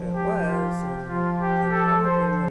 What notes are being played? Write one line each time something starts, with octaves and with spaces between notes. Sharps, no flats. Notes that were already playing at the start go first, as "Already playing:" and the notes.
Already playing: F3
G4
F4
G4
F3 F4
G4
A4
C5